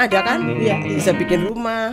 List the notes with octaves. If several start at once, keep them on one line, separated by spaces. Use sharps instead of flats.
F4
A#3
D#3
D#3
D#3
D#3
G#3
D#4
G#3